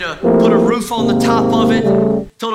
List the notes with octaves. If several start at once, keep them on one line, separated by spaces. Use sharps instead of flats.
F3 A3 A#3 C4 E4 G4
G#2 C3 D#3 A#3
C#3 G3 A3